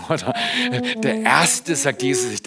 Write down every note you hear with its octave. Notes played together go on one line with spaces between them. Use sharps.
F5
B3
A3
B3
C#4
F#4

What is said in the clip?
oder? Der Erste, sagt Jesus, ist